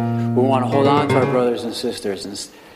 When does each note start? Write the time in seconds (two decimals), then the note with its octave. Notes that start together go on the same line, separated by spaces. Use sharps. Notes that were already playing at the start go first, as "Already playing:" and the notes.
Already playing: A#2
0.72 D#3
0.85 D3
0.97 C#3
1.09 C3
1.22 C#3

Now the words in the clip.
We want to hold on to our brothers and sisters and